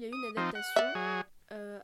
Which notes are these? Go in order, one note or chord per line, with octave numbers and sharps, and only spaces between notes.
D#6
F3 C4 D#4
F#5
D5 E5
F#3 G#4